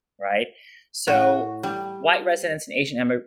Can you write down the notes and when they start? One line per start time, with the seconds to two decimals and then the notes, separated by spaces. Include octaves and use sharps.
1.07 A2 F#4
1.63 G3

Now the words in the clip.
right? So white residents and Asian